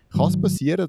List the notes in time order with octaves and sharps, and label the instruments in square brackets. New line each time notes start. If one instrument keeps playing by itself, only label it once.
[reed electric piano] G#2 D#3 F#3